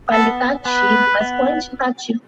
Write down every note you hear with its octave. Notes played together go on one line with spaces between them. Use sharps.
B3 A4
B3 B4
B3